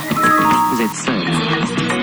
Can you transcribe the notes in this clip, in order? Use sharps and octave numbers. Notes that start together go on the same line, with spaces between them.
E6
G#6
D#6
C#6
A#5